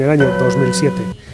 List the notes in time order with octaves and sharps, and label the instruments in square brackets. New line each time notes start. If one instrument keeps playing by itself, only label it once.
[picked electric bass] F3 F#3 [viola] B4 [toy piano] C#5